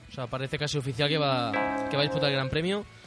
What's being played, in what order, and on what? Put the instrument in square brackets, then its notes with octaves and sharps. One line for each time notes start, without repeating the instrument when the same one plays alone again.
[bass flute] C#4
[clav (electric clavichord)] G#2 E4 [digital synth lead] C5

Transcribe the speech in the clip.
O sea, parece casi oficial que va, que va a disputar el Gran Premio.